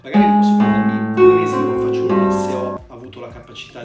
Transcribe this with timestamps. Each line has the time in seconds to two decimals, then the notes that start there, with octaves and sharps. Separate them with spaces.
0.14 G#3
0.60 A2
1.17 F#4
1.52 C4
2.09 G2